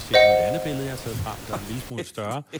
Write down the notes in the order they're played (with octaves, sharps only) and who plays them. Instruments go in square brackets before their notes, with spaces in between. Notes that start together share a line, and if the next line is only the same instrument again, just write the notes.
[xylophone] C5 D#5 F#5